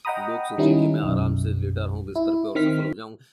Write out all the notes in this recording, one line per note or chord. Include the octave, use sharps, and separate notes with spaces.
D#5 F#5 G5 A#5 B5 D#6
D#3 G3 C#4 D#4 E4
B1 F#2
E4
D#3 C4 F6 B6